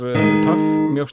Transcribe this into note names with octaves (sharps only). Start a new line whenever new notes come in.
D#3 G#3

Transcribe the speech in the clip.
uh, töff mjög